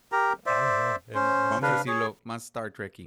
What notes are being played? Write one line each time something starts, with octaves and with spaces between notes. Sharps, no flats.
G4 A#4 A#5
C5 D5 E5
C#4 C5
D4 B4 F5
G#4 C#5